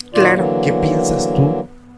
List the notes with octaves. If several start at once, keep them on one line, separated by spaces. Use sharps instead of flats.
A#2 D#3 F4 D5
D3 E3 F#3 A#3